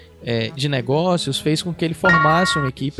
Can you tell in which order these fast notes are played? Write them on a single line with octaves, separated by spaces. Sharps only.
F6 A#6 C#6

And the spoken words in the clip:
é, de negócios fez com que ele formasse uma equipe.